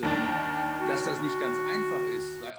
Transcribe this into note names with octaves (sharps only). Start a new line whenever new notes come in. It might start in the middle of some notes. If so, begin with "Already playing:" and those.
D#2 D#3 D4
F#4